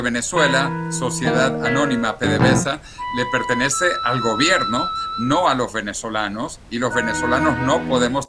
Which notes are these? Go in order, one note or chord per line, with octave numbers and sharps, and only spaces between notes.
E3 A#4 B4
D#3 A#3
A#4 C#5 E5
G2 D3
C2 A2 F3 F#3 B3 F4
B5
E6
E2 B3 D#4 F#6